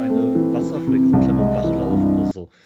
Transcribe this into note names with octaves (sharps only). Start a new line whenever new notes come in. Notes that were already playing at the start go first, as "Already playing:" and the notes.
Already playing: C4
A3
E3
E3
C3
C2
G#3
E3
G2